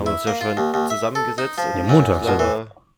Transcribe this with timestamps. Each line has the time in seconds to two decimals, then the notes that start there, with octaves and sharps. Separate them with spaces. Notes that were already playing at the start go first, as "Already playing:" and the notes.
0.06 E4
0.27 A#3
0.41 F4
0.57 D#2
0.74 D#2
0.90 E5
1.15 A4
1.38 D#4
1.58 F3
1.89 F#2
2.28 B2
2.39 E3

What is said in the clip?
Haben war's. uns ja schon zusammengesetzt. Und Ja, Montag leider